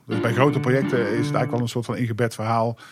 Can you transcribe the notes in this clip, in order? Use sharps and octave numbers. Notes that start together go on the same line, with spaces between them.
G3 D4 F4
D3
G3 D4 F4
D3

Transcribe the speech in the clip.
Dus bij grote projecten is het eigenlijk wel een soort van ingebed verhaal.